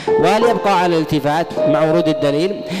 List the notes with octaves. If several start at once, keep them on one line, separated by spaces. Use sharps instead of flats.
A4
C5
D#5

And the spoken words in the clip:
وهل يبقى على الالتفات؟ مع ورود الدليل.